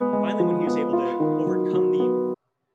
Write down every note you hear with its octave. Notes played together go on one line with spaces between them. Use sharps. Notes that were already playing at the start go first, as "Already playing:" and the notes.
Already playing: G#3 B3
G#3
F3
B3
F4
D#3
F#3
F#3
B3